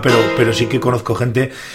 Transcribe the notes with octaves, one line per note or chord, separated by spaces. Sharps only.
E3 G#3 G#4 A#4 C5